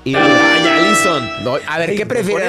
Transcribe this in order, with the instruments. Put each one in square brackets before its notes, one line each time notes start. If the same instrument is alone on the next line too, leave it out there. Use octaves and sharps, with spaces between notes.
[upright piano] E3 A#3 D4 G4 [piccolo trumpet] D5
[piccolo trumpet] E5